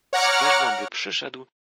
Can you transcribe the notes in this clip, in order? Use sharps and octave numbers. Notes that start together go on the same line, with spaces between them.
C#5 F#5 A#5 D6 F6